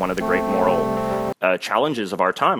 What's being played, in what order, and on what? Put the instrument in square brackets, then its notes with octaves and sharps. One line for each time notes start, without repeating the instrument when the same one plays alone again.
[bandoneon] A3 [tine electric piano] C4
[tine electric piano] C4
C4
C3
G3
C4
G3